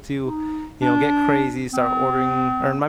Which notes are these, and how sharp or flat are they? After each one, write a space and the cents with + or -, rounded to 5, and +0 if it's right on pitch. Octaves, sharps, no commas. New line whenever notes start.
D#4 +0
D4 -20
C4 -40